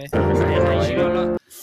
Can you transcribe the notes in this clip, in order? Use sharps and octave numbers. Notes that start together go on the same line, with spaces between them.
F1 F2 D3 G3 A#4
A#4
C5
D5
D5
D2 D3 F3 C5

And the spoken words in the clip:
pero que ahí, Lo,